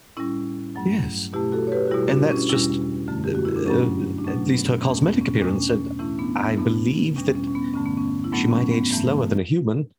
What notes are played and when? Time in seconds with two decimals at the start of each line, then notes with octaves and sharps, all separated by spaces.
0.17 A2 G3 C#4 E4
0.75 G2 F#3 A3
1.33 B2 A3 E4 G4
1.52 F#4 A4
1.67 C#5
1.72 G4 B4
1.88 F#4
1.91 B2 G3 E4 G4
2.11 D4 F#4
2.30 C#4 E4
2.49 E2 B2 G3 C#4 E4
3.08 F#2 D3 A3
3.24 G4
3.35 F#4
3.45 E4
3.56 D4
3.66 G2 F#3 A3 C#4
4.18 D4
4.25 B2 F#3 A3 C#4
4.54 B3
4.82 E2 B2 A3 C#4
5.02 B3
5.21 C#4
5.41 E2 B2 A3 C#4
5.49 D4
5.56 C#4
5.70 C#4
5.99 A2 E3 A3 C#4 E4
6.19 B3 D4
6.38 B3 D4
6.50 E4
6.57 B2 A3 B3 D4
7.16 E2 B2 G3 C#4
7.35 C#4
7.47 C#4
7.55 B3
7.74 G2 D3 A3 C#4
7.86 B3
7.97 C#4
8.24 E4
8.32 A2 F#3 A3 B3 D4
8.51 C#4
8.71 B3
8.90 G2 E3 A3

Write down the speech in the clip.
Yes. And that's just uh, uh, at least her cosmetic appearance. And I believe that she might age slower than a human.